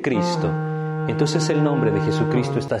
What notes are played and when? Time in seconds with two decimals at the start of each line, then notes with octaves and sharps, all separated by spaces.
0.14 F3
0.37 D#3
2.37 C#3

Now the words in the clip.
Cristo, entonces el nombre de Jesucristo está